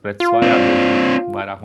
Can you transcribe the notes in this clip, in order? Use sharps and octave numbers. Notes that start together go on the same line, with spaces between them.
F4
C4 D4